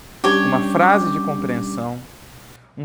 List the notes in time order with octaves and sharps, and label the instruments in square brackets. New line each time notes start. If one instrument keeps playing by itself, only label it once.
[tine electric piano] G3 C#4 D4 [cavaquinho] G4 C#5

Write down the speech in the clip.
uma frase de compreensão, um